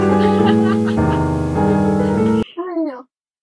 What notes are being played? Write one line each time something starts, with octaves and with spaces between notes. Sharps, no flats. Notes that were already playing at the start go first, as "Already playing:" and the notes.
Already playing: G2 E3 F#4 G4
G#4
G#4
A2 E3
E2 C3 D#3
G2 D#3 G#4
G#4
A4
B4
A#4
A2 E3 A4
A#4